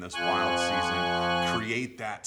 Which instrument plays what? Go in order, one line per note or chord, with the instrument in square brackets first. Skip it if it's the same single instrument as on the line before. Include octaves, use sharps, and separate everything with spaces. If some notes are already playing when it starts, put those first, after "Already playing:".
[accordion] F2 F3 G#5 C#6 F#6